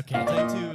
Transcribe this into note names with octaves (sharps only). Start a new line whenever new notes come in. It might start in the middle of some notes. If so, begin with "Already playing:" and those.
A#2 F5
D5
A#2 D#5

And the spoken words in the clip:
Okay. I'll take two